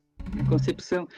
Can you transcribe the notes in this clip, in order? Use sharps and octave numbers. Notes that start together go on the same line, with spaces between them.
C#4
F#3
G#3
C3
G3